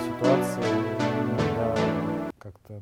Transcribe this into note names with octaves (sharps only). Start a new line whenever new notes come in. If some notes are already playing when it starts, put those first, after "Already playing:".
Already playing: B2 E4
B2 F#3 D4
B2 A3 E4
B2 A3 D4
E2 D3 A3
F#2 E3 A3 D4